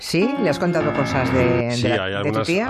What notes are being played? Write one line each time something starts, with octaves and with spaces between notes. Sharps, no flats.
C#4
F3
F3
F3
A1
A1
F2
F#1
F3